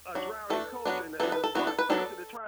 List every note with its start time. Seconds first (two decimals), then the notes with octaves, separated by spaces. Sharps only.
0.15 F#3 D4
0.50 E3 A3 D4 A4
0.85 F#3 B3 D4
1.20 E3 B3 D4 A4
1.32 B4
1.44 A4
1.55 E3 B3 D4 F#4
1.67 A4
1.79 B4
1.90 F#3 B3 D4 A4